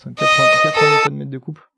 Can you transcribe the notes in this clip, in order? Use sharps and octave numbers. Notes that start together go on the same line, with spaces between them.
D#5
A4